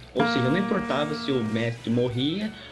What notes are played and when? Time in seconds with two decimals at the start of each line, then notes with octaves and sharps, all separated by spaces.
0.20 A#3